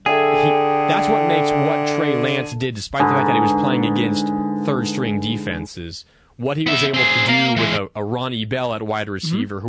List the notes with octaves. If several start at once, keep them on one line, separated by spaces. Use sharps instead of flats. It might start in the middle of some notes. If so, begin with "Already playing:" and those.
D3 G#4 A4 E5 G5 G#5
G#2 D3 G#4 B4
B3 E5
C4 G#4
A#3 F5
E3 G#3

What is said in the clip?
he that's what makes what Trey Lance did, despite the fact that he was playing against third string defenses, what he was able to do with a, a Ronnie Bell at wide receiver, who